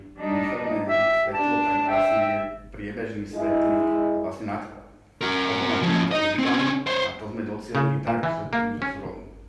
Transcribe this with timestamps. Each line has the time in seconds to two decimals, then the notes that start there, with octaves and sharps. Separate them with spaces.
0.18 G3 D4 D#4
0.88 G4 E5
1.34 D4 A5
1.88 E5 G5
3.34 G#3 E4
5.21 F#4 A#4
5.82 F3 C#4
6.12 D#4 D#5
6.39 C4 C#4
6.87 C5 C#5
7.75 C#3
8.07 A#2
8.23 E3
8.53 A#3
8.82 C#4